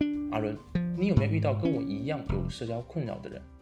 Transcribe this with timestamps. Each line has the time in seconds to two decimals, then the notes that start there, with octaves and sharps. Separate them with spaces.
0.01 D4
0.75 F3
1.16 G#2
1.65 C#4
2.29 F1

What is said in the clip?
阿伦，你有没有遇到跟我一样有社交困扰的人？